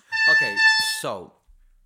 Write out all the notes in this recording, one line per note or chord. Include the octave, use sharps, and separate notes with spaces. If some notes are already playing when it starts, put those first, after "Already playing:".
A5
A5